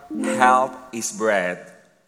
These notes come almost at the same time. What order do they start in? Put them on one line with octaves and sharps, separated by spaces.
D#4 A3 C4 F4 C5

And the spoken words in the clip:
held its breath.